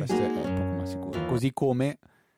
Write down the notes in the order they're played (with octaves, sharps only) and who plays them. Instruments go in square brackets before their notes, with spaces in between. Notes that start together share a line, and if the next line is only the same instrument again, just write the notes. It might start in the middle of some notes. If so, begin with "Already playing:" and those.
[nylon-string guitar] G#3 A#3 D#4 F#4 G#4
F#2 C#4
D#2 E3 F4